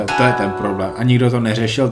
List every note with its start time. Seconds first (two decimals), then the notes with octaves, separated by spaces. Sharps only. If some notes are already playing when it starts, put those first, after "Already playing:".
0.08 D4 E4 F#4 B4 C#5 G#5